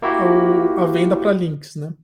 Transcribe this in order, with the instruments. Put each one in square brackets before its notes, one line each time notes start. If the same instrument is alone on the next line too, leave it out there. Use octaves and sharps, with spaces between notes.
[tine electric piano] A#3 E4 F#4 G4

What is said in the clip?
o, a venda para links, né?